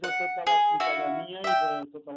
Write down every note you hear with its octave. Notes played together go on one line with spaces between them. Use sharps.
F#5
G#4
E4 F#4 F5
E5 G5